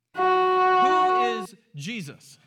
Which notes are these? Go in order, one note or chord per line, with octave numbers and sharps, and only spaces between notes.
F#4